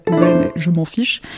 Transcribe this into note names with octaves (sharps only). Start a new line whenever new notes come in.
D4 E4 A4 C5 C#5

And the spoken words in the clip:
poubelle, mais je m'en fiche.